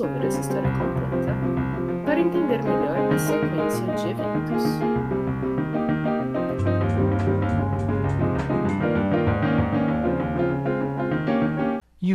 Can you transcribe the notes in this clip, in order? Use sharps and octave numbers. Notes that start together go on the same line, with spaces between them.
C#3
G3 C4
C#3
G3 C4
C2
C3 F3 C4
C2
C3 F3 C4
C2
C3 F3
C2
C3 F3
F3
G#3 C#4
F3
G#3 C#4
C#3
G#3 C4 D#4 G#4
C#3
G#3 C4 D#4 G#4
D#3
G#3 D#4 A#4
D#3
G#3 D#4 A#4
A#2
G#3 D#4
A#2
G#3 D#4
D#3
A#3 F4 G#4
D#3
A#3 F4 G#4
C2
C3 G3
C2
C3 G3
D#3
A#3 D#4 G4
D#3
A#3 D#4 G4
C3
F3 C4 D#4
C3
F3 C4 D#4
D#2
D#3 G3 C4
D#2
D#3 G3 C4
D#2
C#3 G#3
D#2
C#3 G#3
C#2
C3 F3 G#3 D#4
C#2
C3 F3 G#3 D#4
G2
D#3 A#3 F4 A#4
G2
D#3 A#3 F4 A#4
G#2
D#3 A#3 C#4
G#2
D#3 A#3 C#4
D#2
C#3 F3 C4 F4
D#2
C#3 F3 C4 F4
C#3
G#3 C4 F4
C#3
G#3 C4 F4
D#3
A#3 C#4 G4 C#5
D#3
A#3 C#4 G4 C#5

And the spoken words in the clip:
ouvir essa história completa para entender melhor a sequência de eventos. You